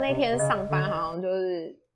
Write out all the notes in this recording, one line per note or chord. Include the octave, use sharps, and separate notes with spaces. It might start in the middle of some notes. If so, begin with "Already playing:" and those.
Already playing: D#5
C3
C3
C#3 D#5
D3
D#5